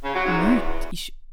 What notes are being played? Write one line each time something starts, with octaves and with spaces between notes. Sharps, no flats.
C#3
F#3
G#2
E2